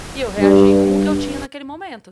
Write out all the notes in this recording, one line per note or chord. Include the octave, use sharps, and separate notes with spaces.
G2